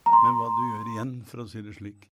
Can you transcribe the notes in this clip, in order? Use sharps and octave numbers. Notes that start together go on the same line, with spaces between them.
A#5
C6